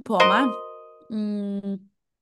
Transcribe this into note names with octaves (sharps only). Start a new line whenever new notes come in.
F#4 A#4 C5 D#5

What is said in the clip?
på meg, mm,